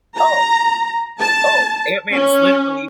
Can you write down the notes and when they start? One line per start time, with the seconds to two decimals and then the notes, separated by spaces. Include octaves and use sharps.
0.16 A#5
1.19 A5
2.14 C#4